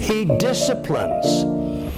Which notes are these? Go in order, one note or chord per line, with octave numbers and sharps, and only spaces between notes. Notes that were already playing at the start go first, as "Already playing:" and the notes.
Already playing: D3 A#3
D3 F3 A#3 D4 C#5 D#5
D5 E5
F5
E5
D#5 F5
D3 F3 A#3 D4 D5 E5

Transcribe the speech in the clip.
He disciplines.